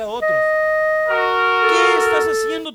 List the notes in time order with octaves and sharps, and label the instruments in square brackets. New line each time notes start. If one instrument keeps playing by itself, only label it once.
[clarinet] D#5
[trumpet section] F#4 A#4
[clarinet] A4